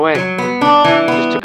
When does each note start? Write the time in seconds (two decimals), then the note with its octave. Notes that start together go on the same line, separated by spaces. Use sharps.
0.15 F#3
0.38 B3
0.61 D4
0.84 E3
1.08 B3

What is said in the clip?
way. Just took